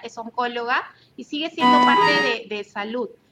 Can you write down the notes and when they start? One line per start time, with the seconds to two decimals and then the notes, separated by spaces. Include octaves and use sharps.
1.60 B3 B5
1.97 G#4 A#5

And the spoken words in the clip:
es oncóloga y sigue siendo parte de, salud.